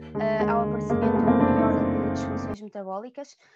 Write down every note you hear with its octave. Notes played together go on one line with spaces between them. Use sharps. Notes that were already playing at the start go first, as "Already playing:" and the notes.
Already playing: D#2
D3 G#3
D#2 G#3
D3
F#1 G#3 A#3
A3 B3
F2 C3 E3 G#3 A#3
A#3 C4
F#1 C4 D4
D#4